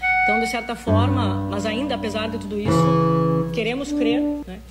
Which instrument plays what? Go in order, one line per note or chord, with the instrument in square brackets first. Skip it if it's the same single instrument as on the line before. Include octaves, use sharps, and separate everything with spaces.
[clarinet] F#5
[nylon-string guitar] G2
C#3 E3
[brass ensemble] D4